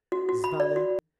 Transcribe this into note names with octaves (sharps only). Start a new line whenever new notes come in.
F#4
F#4
B5
D5
F#4